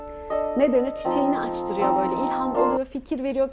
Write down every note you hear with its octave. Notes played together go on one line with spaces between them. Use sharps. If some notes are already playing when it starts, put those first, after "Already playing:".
Already playing: D4 A4
D4 A4 D#5
F3 C4 D#4
F3 C4 D#4
A#3 D4 F4 C5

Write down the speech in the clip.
ne denir çiçeğini açtırıyor böyle. ilham oluyor, fikir veriyor.